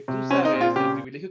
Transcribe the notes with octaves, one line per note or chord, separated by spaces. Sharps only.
C3
C4 C#4
D#4
A#2
F4
C#3 G4